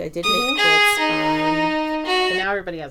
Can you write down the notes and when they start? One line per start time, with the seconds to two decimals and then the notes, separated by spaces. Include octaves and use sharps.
0.23 D#6
0.57 G#4
0.99 D#4
2.06 F#4